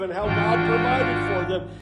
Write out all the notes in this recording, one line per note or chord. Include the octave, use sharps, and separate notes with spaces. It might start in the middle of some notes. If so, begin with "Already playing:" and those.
G#1 E3 D4 F4 F#4 G5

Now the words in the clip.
and how God provided for them